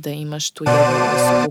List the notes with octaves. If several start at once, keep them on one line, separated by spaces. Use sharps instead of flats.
B2 C5 D5 F#5 A5 D#7